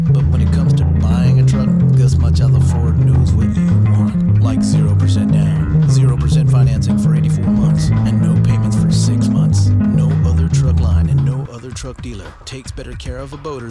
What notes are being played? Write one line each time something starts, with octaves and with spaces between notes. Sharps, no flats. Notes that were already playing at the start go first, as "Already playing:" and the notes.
Already playing: E3
C#3
E2
G3
E3
C#3
E2
G#3
F3
C3
D2
G#3
F3
C3
D2
E2
D#3
C3
E2
E2
D#3
C3
E2
G#2
G#3
F3
G#2
G#2
G#3
F3
G#2
C4
G#3
D#3
G2
C4
G#3
D#3
G2
D2
D#3
C3
D2
D2
D#3
C3
D2
G2
G#3
D#3
G2
G2
G#3
D#3
G2
A2
G#3
E3
A2
A2
G#3
E3
A2
B3
G#3
D#3
G2
B3
G#3
D#3
G2
E2
E3
C#3
E2
E2
E3
C#3